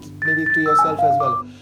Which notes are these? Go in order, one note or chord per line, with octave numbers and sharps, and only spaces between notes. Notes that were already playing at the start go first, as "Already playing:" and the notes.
A6
A6
E6
G#5
F5
D6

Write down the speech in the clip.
maybe to yourself as well